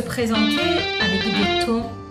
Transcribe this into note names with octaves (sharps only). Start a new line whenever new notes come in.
D4
F4
G4
A4
G4
D4
F4